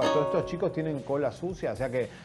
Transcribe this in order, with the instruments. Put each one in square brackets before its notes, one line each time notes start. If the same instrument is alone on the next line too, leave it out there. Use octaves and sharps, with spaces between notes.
[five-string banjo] C#4 D#4 F#4 C#5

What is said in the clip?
A todos estos chicos tienen cola sucia, o sea que